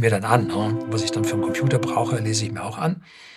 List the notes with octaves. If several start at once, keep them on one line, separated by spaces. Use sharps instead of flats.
C4 E4